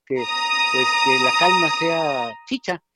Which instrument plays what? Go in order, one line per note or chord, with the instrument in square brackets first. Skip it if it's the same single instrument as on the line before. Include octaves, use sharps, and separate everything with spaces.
[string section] A#5 D#6